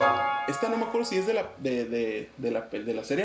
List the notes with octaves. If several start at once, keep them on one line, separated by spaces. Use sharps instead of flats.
C#5 F5 G#5 D#6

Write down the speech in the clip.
esta no me acuerdo si es de la, de, de, de la, de la serie